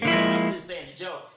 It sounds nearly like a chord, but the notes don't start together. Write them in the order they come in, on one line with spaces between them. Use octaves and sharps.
A#3 D3 E4 F3 G#3